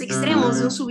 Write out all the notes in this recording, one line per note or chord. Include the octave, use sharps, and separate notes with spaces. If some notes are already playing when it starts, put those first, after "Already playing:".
Already playing: G3
C3
A2
C3
C3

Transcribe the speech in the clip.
extremos de un sub